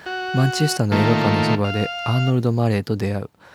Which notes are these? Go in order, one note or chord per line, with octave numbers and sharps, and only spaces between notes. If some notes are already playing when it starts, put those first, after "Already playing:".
F#4
A2 D#3 A3 A#3 F4
F5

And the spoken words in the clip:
マンチェスターの映画館のそばでアーノルド・マレーと出会う。